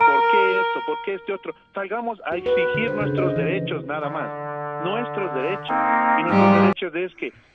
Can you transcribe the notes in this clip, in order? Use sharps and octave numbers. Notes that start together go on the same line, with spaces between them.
A#4 A#5 D7
F#4
B4
D3
C5
C#3
D#5
E3
D3
A#3 C4 D#4
G#2 F3 G3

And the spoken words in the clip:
¿Por qué esto? ¿Por qué este otro? Salgamos a exigir nuestros derechos nada más. Nuestros derechos. Y nuestros derechos es que